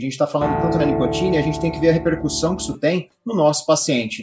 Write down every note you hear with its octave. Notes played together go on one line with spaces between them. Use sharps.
A1 D2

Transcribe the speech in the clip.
A gente está falando tanto na nicotina e a gente tem que ver a repercussão que isso tem no nosso paciente.